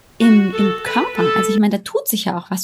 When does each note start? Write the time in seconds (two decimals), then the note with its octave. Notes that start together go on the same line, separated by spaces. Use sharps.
0.22 F#4
0.54 A4
0.85 B4
1.17 A4